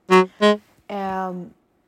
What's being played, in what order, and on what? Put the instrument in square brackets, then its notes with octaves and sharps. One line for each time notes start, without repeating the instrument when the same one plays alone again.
[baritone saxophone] F#3
G#3